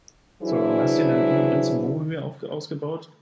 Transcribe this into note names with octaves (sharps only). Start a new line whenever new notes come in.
E3 F#3 D4 E4 G#4 C5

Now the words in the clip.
So, hast du ihn dann innen drin zum Wohnmobil ausgebaut?